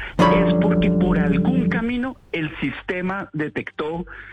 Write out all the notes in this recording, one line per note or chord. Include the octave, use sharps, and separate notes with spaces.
F#2 D3 F3 G3 C#5 B5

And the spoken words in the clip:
es porque por algún camino el sistema detectó